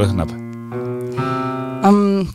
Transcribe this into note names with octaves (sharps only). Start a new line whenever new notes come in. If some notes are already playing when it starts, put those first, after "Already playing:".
Already playing: A#2
B2
C3